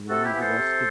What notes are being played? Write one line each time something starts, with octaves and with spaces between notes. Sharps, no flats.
C3 F#4 A4
E4 G4
E3 B3
A4 C5
C3